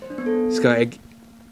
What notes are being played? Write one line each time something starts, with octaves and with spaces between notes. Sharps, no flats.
C5
D4
B3
A4
B3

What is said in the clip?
Skal jeg